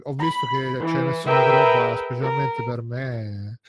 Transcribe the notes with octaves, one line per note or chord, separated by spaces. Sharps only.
B5
E3
G#4 A#4 B4 E5 G5
A#4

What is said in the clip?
ho visto che ci hai messo una roba specialmente per me.